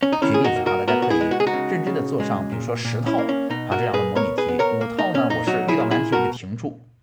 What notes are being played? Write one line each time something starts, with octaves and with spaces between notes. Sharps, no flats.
C#4
D#4
D#3 C#4 E4
G#4
D#4 F#4
A#3
F#4 A#4
B3 F#4 A#4
F#4
E4 G#4
G#3
F#4
G#4
D#4 F#4
C#3
C#3
G#3
A#2
A#2
C#4 E4
A#3
C#4
B2 D#4
F#4 A#4
A#3
G#4 B4
B3 A#4 C#5
G#4 B4
B3
A#4 C#5
A#3
D#4
A#2 C#4
D#4
F#3 D#4 F#4
E4 G#4
A#2
E4 G#4
B2 F#4 A#4